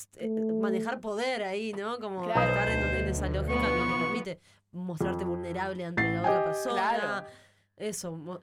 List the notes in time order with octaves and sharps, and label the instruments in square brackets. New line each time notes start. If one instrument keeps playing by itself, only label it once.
[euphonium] A3
[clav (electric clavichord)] B1 D#5 [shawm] C5
[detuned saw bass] D2
[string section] F3 B3 [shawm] C#6
[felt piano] F2
A1 A6 C7
G4 D#5 G5 G#5